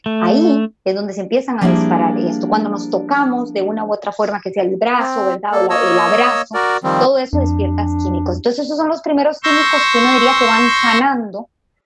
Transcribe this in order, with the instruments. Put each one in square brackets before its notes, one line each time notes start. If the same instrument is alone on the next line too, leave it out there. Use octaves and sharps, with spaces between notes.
[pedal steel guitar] A3
[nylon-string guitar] F3 G3 A#3 D4 E4 G#4
[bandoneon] C4
A#3 A4
A#3 C#5 D#5 E6
F#4 A#4 D5
D#3 F3 G3 C4
[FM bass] F2 [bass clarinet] D4
[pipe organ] C6 C#6 E6 G6 A#6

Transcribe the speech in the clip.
ahí es donde se empiezan a disparar esto. Cuando nos tocamos de una u otra forma, que sea el brazo, ¿verdad? O el abrazo, todo eso despierta químicos. Entonces, esos son los primeros químicos que uno diría que van sanando